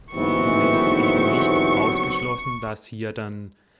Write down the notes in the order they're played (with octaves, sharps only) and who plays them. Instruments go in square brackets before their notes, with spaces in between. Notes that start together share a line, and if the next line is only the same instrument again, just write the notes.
[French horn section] D#2 D3 F#3 [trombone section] G#2 E3 [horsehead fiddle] B3 C4 [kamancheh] C#6